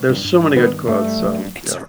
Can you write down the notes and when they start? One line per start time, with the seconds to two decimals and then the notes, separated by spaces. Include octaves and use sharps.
0.09 G2
0.24 G2
0.41 G3
0.56 D#3 B3
0.72 G2
0.87 G2 A3
1.04 G3
1.20 F#3
1.35 G2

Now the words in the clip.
There's so many good quotes. So yeah.